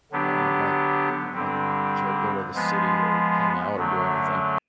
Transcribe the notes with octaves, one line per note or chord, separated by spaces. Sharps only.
D3 F#3 B3 D4 G4
G2 D3 G3 C4
F3 G#3 B3
F#2 D3 F#3 A3